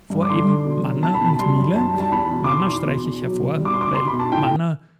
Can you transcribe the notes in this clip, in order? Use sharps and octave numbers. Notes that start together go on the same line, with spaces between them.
G2
D6
D3 C6
D3
B2
F#3
B2 A5
B5
B2 A5
G3 C6
F#2
F#2 A5
G3
A5
E2 B5
B2
D6
B2 C6
E2
B2
B2
F#3
B2
G3
D6
C6
B2 D6
B2 C6
B5
B2
A5
A2 G5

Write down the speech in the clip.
vor eben Manna und Miele. Manna streiche ich hervor, weil Manna